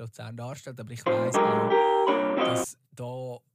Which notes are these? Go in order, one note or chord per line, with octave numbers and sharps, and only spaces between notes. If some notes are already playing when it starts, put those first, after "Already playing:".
C3 F3 C5
D3 F#3 G#3 G4 G#4 A#4
G4 A#4
C2 A#2 F#3 D4 C#5 B5
F3 C4 C#4 F4 F#4 D#5